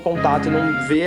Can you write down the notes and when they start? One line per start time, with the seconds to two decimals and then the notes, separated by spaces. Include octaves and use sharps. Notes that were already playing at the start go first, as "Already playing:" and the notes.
0.15 F2 C#3 G#3 D#5
0.46 F5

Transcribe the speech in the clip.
contato e não vê